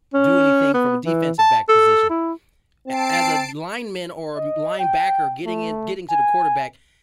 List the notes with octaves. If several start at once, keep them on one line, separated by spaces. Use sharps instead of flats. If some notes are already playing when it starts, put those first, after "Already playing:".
C#4
B3
E3
A5
A4
E4
C4 A5 C7 D7
D#5
G5
A3
G#5